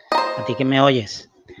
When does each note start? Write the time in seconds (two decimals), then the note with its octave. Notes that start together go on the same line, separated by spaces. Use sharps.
0.12 D#5
0.15 A#5
0.18 C5